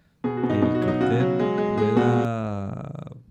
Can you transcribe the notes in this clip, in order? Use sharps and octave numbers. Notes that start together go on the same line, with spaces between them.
B2 G#4
F#4
B2
D#4
B2 D#4
F#4
F#3
D#4
C#3 F#4
F#3
G#3
G#3
G#3 G#4
B2 F#4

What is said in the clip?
El que usted pueda